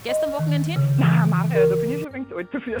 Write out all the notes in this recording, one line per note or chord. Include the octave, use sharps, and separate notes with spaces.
D#5
D#3
C#3
E3
A#4